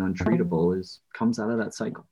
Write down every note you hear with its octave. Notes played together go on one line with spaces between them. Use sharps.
F#2
A3
F3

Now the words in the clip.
untreatable is comes out of that cycle.